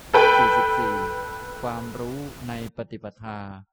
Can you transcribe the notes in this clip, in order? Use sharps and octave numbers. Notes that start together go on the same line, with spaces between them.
A4 B4 G5 B5